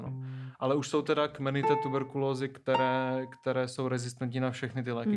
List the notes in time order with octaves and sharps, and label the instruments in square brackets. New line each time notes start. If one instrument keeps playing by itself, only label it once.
[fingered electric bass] C3
[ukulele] A4
A#5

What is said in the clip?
No. Ale už jsou teda kmeny té tuberkulózy, které, které jsou rezistentní na všechny ty léky,